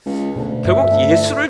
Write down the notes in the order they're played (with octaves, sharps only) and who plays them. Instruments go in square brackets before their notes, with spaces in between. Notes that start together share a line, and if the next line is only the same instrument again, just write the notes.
[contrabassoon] C#2
[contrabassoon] D2 [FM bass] B2
[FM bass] G2 [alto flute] E5
[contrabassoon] D2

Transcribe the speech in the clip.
결국 예수를